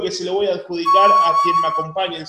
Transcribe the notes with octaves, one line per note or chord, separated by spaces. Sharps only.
C#6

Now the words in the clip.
que se lo voy a adjudicar a quien me acompaña, el